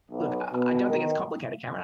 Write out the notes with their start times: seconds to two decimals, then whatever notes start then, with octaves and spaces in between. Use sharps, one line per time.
0.11 B1
0.53 B2
0.89 D#3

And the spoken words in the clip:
look, I don't think it's complicated, Cameron.